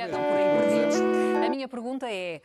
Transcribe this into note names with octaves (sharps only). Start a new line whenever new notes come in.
D4 F#4 D5 F#5 A5
A3 E4 B4
A3 E4 F#4 B4
E4 D5 A5